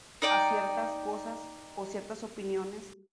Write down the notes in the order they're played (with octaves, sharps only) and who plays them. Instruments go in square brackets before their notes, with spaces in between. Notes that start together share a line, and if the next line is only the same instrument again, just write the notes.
[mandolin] D#4 D5 G5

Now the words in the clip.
a ciertas cosas o ciertas opiniones